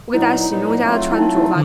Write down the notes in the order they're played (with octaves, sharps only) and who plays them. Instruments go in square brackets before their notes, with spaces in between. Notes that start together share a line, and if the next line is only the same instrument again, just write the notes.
[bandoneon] A#2 F#3 B3 D#4 [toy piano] E4
[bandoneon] A#2 F#3 B3 D#4
F#3 A3 C4 F4
[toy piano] E4
[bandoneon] F#3 A3 C4 F4 [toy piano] D#4
[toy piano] E4